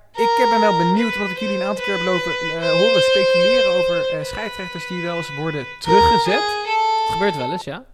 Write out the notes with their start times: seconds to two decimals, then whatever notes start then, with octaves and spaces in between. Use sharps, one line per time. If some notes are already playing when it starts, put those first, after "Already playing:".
0.16 A#4
0.97 B4
1.38 C5
1.78 B4
2.60 C5
4.22 B4
5.86 A#4
6.26 G#4
6.67 A4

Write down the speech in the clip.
ik ben wel benieuwd, omdat ik jullie een aantal keer beloven eh, horen speculeren over eh, scheidsrechters die wel eens worden teruggezet. Het gebeurt wel eens, ja.